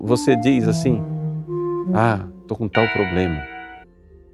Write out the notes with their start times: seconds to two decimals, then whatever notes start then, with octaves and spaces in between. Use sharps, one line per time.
0.06 D4
0.29 F5
0.59 E3
0.88 D#3
1.46 F4
1.85 F#3
2.75 E4 A#4 F#5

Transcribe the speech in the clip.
você diz assim: Ah, estou com tal problema,